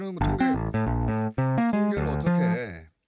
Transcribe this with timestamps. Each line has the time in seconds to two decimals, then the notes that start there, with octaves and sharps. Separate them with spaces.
0.21 G1
0.40 C4
0.54 A1
0.74 A2
0.86 A#1
1.08 A2
1.38 C3
1.58 A#3
1.73 G#3
1.97 D2
2.26 F3